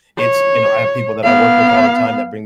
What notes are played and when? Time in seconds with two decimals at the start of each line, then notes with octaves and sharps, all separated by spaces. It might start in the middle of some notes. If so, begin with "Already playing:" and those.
0.18 C#5
1.24 B3 F5